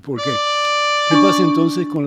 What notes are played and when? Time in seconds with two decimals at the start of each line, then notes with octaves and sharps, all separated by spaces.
0.19 D5
1.11 D4 C#6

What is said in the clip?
porque ¿qué pasa entonces con